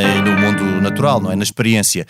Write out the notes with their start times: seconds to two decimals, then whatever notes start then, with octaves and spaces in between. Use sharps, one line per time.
0.04 G#2 D#3 G#3 C4 C5
0.15 D4 D5
0.26 D#4 D#5
0.37 D4 D5